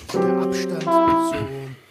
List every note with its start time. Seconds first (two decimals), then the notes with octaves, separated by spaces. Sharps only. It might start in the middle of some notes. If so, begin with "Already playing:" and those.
0.14 F#3 C4 G4
0.87 E4